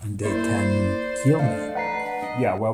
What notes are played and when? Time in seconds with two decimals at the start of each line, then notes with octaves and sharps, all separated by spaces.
0.23 A#3 E4 C5 D5
1.39 A3 D4 D#5 F5
1.75 B4 F#5 A#5 C7
2.22 D4 D#5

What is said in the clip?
and they can kill me Yeah, well,